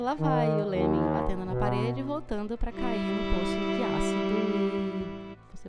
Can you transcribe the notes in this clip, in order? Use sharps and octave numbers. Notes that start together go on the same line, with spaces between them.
D#3
D#2
B2
G3 E4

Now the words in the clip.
lá vai o Lemming batendo na parede e voltando para cair no poço de ácido e você